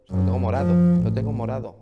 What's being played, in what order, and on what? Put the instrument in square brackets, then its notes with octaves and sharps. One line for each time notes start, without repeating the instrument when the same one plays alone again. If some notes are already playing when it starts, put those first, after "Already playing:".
[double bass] F#2
F3
A1